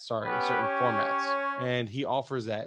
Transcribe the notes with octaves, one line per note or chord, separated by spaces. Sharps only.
B3 C#4 G4 B4
C#4 C#5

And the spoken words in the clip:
Sorry, certain formats. And he offers that.